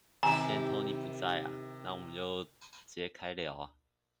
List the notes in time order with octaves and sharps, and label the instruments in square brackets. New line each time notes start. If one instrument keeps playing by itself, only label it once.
[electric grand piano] C3 [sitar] D#3 E4 G4 [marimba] G#5 [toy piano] A#5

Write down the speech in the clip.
今天 Tony 不在啊，那我们就直 接开聊啊，